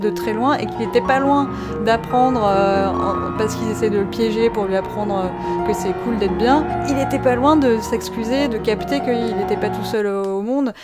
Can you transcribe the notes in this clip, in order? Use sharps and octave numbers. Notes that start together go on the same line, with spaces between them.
F3 A#5
A#1
F3
F#5
B1 G#5
A#5
F#3 B5
A#1 C#6
F#3 D#6
C#2
D#3
F#1
D#3 D#6
F1
F3
F2
F3 C#6
D#6
C#6
A#1
F2 B5
F3
F3
G#1
F3 A#5
F#1
F#3 A#5
B1
F3 G#5
F#1 A#5
F3 A#5
F5
F#1
F#5
F#3
C#2
F3 G#5
F#5
A#1
F#5
F3 F5
F#5
A#1 G#5
F#5
F#3
D#2
F#3 A#5
D#2
B5
F#3 A#5
A#5
C#2
F#5
D#3 D#5
F#3
F#3 F5
F5
B1 F#5
F#3
F#5
A#1 G#5
F#5
F#3 G#5